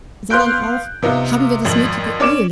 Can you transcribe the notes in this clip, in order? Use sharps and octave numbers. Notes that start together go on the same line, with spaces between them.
B3 F5 C6 F#6 G6 D7
C3 B3 D#4 F4
G#1 F2 F#7
C#4 D5 D6 D7 E7